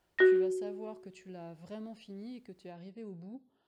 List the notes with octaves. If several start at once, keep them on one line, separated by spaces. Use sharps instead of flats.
F#4 A#6